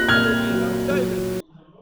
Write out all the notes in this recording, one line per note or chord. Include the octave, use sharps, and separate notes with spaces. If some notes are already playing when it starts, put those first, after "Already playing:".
Already playing: A#3 F4 F#6 A#6
A#2 F6 G#6
F#3
F#3